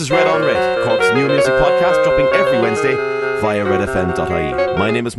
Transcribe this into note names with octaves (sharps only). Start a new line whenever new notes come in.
F#3 C5
C#5
A#2
C5
F#3
A#2
C5
F#3 A#4
G#4
A#2
C5
C#5
C3 C5
F#3
D#3
C3
C3 C#5
C5
F#3
G#4
D#3
C3
C3
G#3
F3 F#4
C3
F#4
C3
G#3
F3
C#5
C5
C3 A#4
G#4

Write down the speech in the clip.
is Red on Red, Cork's new music podcast, dropping every Wednesday via redfm.ie. My name is